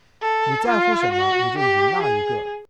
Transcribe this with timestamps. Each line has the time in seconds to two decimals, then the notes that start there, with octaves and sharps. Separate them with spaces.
0.22 A4
0.68 F4
1.12 F#4
1.58 G4
2.03 G#4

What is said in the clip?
你在乎什么，你就以那一个